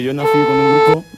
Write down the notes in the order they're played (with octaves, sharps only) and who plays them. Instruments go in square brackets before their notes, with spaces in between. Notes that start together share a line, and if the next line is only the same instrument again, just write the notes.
[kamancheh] A4